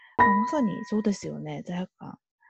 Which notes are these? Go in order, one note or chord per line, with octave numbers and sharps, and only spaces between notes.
B5 A#6